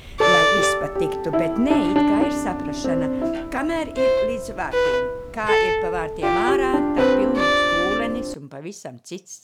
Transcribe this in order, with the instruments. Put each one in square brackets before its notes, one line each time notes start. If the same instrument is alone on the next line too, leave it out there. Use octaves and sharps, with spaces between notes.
[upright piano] A4 [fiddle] D5
[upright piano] G4
G4
E4
D4
D4
D4
C4
E4
[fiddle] C5
B4
A4
[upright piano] F4 [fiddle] G4
[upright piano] G4
D4
[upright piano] C4 [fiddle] B4
[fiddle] D5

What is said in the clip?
Lai izpatiktu, bet nē, it kā ir saprašana. Kamēr ir līdz vārtiem, kā ir pa vārtiem ārā, tā pilnīgs kūlenis un pavisam cits